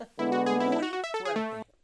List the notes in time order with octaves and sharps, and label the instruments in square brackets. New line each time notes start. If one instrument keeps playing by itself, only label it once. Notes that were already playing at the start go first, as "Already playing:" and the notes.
[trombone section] D3 G#3 B3 [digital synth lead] E4
[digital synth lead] F#4
G#4
E4
E4
F#4
F#4
E5
A4
G#4
A3